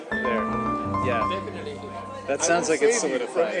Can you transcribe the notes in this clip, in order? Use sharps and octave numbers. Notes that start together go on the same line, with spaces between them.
A3 A6
C6
A3
D6
B1
D6
D4 D6
G2
C6
G2
D6
C6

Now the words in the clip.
there. Yeah. definitely. That sounds like it's save you from solidified.